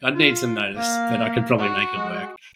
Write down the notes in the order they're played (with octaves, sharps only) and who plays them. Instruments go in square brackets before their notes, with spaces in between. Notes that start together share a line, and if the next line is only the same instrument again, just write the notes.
[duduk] F4
[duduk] A#3 [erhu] F5
[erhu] F#4
[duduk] G#3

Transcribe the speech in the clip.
I'd need some notice, but I could probably make it work.